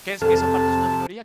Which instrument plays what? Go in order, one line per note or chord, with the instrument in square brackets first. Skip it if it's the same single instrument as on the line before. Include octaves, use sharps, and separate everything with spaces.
[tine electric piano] F2 [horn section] C3 A5 [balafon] A4